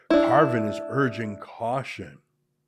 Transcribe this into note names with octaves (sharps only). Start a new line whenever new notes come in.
D4 E4